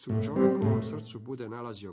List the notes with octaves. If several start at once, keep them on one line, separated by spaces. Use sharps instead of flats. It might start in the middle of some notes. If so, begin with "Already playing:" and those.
A2
G3 C4
A2